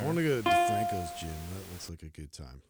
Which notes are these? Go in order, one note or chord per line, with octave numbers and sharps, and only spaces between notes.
F4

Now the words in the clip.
I want to go to DeFranco's gym. That looks like a good time.